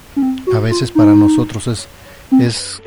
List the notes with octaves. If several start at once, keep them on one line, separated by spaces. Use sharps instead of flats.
C#4
C4
F#4
F4
D#4
C4